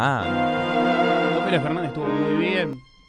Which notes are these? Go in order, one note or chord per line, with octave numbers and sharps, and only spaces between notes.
D#3 F3 B3 F5
G#3 D4 D#4 A#4